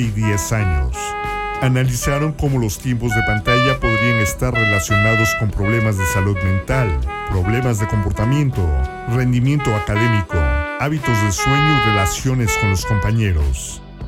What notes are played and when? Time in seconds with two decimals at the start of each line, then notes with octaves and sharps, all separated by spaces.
0.22 E4
0.59 F#4
0.95 G#4
2.02 D5
3.11 F#5
3.47 D5
3.83 C#5
4.55 E5
4.91 E5
5.63 C#5
5.98 B4
6.35 C#5
6.71 A4
7.07 G#4
7.43 F#4
7.79 E4
8.15 E4
8.52 F#4
9.59 G#4
9.95 E4
10.31 D4
11.03 E4
11.39 G#4
12.47 A4
12.83 B4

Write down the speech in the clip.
y 10 años analizaron cómo los tiempos de pantalla podrían estar relacionados con problemas de salud mental, problemas de comportamiento, rendimiento académico, hábitos de sueño y relaciones con los compañeros.